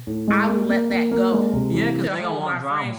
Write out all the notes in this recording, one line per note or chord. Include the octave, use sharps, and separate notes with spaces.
A2
G#3
A#3
A#3
A#3
A#3
G#3
C3
E3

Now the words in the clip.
i will let that go Yeah, because Yeah, 'cause they hold want drama.